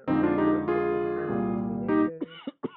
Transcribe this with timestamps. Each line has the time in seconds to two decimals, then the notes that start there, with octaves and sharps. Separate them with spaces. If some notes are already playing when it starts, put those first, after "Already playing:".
0.07 F2 D3 F3 G#3 C4 D#4
0.23 D4 F4
0.38 D#4 G4
0.68 F4 G#4
1.28 C2 A#2 G3 A#3
1.88 D#4 G4